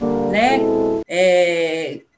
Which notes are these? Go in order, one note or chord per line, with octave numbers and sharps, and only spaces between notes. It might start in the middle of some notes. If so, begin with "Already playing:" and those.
Already playing: D3 G3 A#3
B2 G#3 C4 E4 A4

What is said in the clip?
né? É,